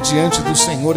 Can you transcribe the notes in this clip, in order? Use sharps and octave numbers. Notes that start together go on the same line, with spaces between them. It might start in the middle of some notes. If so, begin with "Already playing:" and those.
Already playing: C4
A#3 A4
G4
A#4